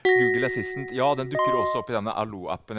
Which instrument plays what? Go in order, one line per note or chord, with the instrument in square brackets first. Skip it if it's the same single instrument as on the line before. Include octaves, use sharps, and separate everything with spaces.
[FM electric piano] F#4 [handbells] A#6 B6
[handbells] D#5 C6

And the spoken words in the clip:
Google Assistant ja, den dukker også opp i denne Allo-appen.